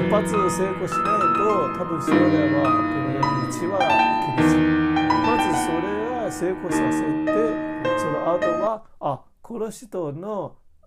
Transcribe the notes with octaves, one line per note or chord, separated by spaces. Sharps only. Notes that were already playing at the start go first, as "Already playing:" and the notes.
Already playing: F#2 E3
D#6
E6
D#6
E6
D#6
C6
G2 D#3
D#6
B5
G5
A5
G5
E2 D#3
G5
B5
A5
G5
F#5
D#2 D#3
D#5
C5
D#5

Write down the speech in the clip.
一発成功しないと多分将来はこれうん道は厳しい。うん。まずそれは成功させて、ええその後はあこの人の